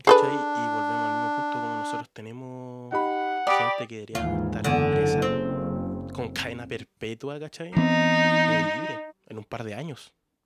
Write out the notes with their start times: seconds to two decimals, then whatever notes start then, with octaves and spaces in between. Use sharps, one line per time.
0.07 D4 G#4 A4 B4
2.92 D#4 G4 F#5 B5
3.47 G4 D5 G5 B5 D6 D#6
4.15 D#2 G#2 E3 F4
4.64 F#1 E2 D3
5.22 C4
7.76 E3 B3 C4 D#4